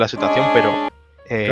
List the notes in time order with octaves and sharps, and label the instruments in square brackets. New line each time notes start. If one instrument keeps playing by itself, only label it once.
[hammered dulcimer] G#3 [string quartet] C#4 D4 G#4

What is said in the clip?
la situación, pero